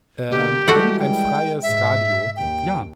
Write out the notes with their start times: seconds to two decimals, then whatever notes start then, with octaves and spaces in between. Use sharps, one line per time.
0.31 D3 A#3 G4
0.68 E3 G3 G#3 F#4 A4 F#5
0.99 G5
1.63 G#2 E5
2.37 D#2 G5